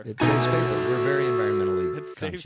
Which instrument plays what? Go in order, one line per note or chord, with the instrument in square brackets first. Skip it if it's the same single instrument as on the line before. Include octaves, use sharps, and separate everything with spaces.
[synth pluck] B2 D#4 G#5 [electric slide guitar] F#4 A4 E5